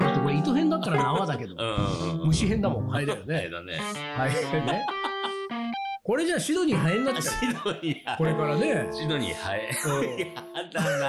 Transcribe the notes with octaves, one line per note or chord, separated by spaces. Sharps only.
F#3 A#3 C#4 G4
G#4 F#5 B5
A1 F#2 B2 D#3
E3
B1 E2 D3 F#3
A2 C3 A#3
G#2 C3
G#3
D3
C#3
G#5
G4
A#3
G5
D#3 E3 G3 C4 C#4
E5
B3 F#4
A4 A5
A3 F4 G#5